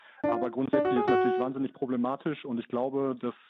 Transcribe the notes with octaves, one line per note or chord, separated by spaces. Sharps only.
D4
F4
D4
F#4
G#4
F#4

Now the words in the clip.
Aber grundsätzlich ist natürlich wahnsinnig problematisch und ich glaube, dass